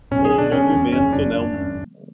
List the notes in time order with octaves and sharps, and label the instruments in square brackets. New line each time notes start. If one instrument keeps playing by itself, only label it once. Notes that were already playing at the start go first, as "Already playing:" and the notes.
[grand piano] B1 [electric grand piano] C#4
[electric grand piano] G#4
[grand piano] B2
[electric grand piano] D4
[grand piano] E1 [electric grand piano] C#4
[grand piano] E2
[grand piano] F#1 [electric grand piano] C#4
[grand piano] F#2 [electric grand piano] D4
[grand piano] G#1
F#2